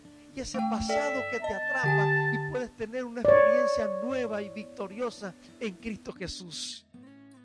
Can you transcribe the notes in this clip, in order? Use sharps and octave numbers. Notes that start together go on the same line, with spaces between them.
A3 G5
A4 D5 E5 G5
D#5 A5
D3 G4 G#5
C#5 D5